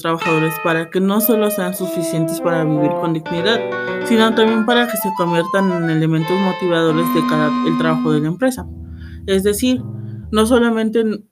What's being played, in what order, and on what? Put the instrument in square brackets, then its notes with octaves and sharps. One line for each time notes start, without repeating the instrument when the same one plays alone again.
[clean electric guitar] A4 D#5
[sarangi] D#5
E4
C4
F3
[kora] D4
B2
G3
F#4
F#3
D4
G#4
D4
F4
[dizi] D#5
E5
A5
B5
A5
C6
B5
E5
F#5
[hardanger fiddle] A4 C5
[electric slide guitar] B3 A4 F5 [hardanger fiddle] C6 D#6
[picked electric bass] D1 E2
A2 C3 G#3
D#2